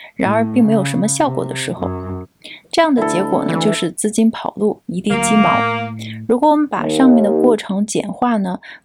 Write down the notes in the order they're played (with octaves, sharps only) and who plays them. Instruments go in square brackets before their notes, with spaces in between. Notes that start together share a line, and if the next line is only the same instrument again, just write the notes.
[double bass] A2
C#3
C3
F#2
[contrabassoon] D2 [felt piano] E4 A4
[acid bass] E3
[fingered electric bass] D2 F#3 [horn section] A#3
[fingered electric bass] A2
[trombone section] D#2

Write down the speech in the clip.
然而并没有什么效果的时候。这样的结果呢，就是资金跑路，一地鸡毛。如果我们把上面的过程简化呢，